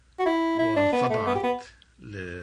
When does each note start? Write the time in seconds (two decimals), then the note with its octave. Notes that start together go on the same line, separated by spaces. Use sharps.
0.19 F#4
0.25 E4
0.59 E4
0.76 D4
0.92 B3
1.10 A3
1.27 B3
1.35 G4
1.44 B3